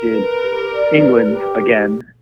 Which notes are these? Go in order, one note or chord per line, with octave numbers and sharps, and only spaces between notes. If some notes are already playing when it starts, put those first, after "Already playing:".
Already playing: A#4
B4
G4
D5
B4
G4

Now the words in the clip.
did England again.